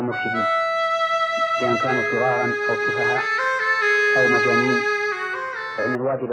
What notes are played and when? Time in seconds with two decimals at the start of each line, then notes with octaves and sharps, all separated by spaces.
0.11 F#5
0.34 E5
1.86 G#4
3.17 A4
3.38 C5
3.59 A4
3.81 G#4
5.12 F#4
5.34 C5
5.55 A4
5.78 G#4